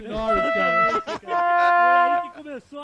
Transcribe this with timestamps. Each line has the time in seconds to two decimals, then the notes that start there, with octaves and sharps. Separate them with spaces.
0.29 E5
1.27 F4